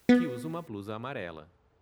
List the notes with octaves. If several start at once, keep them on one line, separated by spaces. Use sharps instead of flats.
B3